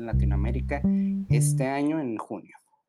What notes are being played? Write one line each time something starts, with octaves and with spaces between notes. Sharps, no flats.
C2
G3
D3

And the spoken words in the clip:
en Latinoamérica este año en junio.